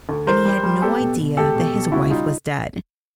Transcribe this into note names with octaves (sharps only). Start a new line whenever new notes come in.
D2
E3 A#4 C5
G3
G3
B3 G4 A4
B2
B2
G#3 G4 A4
B2
B2
C#3 E4 F#4
G3 D#4 F4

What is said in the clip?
and he had no idea that his wife was dead.